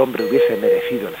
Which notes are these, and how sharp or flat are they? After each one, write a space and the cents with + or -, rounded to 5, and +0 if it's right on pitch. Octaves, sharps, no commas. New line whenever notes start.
B4 -45